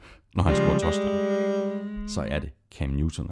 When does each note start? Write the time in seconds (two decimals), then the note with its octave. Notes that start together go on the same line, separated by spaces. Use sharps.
0.48 C#3 F3 G3 G#3
0.82 G#3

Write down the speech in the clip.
når han scorer touchdown, så er det Cam Newton.